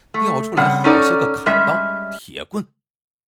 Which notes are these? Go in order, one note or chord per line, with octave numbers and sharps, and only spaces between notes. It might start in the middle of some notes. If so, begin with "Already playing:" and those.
A3
C#3 G3 C4 F#5
C#4 D#4 A4 D5
G3 G#3 C#4 E5